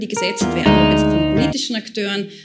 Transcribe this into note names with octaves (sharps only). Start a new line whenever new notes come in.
A#4
E2 A#3 F4
D2 G#3 D#4
D#3 A#3